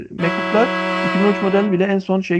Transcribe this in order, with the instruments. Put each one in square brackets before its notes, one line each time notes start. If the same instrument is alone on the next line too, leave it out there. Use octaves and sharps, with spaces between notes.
[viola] F#3 E4